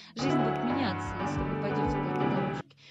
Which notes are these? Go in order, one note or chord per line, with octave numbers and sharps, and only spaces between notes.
D2 D3 F#4
E4
F#3 F#4
G2 E3
E2 D3 G3 G4
A3 A4
F#2 D3 B3 B4
A3 A4
G3 G4
F#3 F#4
D2 C3 E3 G3 G4
G3 G4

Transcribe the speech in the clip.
Жизнь будет меняться, если вы пойдете по этой дорожке.